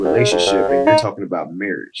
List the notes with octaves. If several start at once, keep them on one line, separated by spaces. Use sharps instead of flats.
D#2
G#3
F2
G2
C#3
D#4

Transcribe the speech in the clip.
relationship and you're talking about marriage.